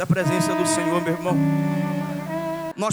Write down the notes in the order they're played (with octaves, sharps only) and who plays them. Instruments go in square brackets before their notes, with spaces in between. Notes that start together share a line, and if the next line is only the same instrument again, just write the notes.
[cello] D#4 E4
[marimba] D#3 C#4 [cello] F#3 D4
[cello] E4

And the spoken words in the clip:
a presença do Senhor, meu irmão. Nós